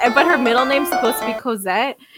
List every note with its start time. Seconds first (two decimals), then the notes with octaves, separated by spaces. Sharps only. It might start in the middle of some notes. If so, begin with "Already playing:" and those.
0.06 A4
0.18 F4
0.30 C#4
0.45 F5
0.58 G4
0.72 F4
0.92 F#5
1.05 A4
1.22 A3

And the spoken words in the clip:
and- but her middle name's supposed to be Cosette,